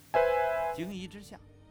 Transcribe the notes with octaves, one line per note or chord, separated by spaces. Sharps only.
B4 C5 E5 G#5